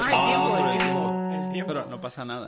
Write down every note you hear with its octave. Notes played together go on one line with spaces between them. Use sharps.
F#3 F#5 A5 A#5